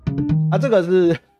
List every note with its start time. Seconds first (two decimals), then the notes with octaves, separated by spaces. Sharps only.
0.07 C#3
0.18 D4
0.29 D#3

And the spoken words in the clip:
啊，这个是